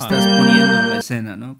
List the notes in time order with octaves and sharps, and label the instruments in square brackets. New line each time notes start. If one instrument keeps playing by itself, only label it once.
[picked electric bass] G3 [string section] A#3 G6